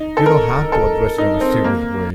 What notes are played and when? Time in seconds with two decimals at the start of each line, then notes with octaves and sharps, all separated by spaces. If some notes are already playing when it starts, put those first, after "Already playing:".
Already playing: D#4
0.17 A4
0.26 A#4
0.72 A4
1.18 D#4
1.41 C4
1.64 A#3